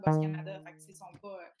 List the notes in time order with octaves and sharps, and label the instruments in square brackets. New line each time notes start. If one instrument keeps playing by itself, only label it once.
[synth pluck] D#3